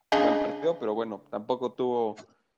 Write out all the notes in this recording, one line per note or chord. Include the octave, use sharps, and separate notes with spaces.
C#3 D4 D#5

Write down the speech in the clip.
buen partido, pero bueno, tampoco tuvo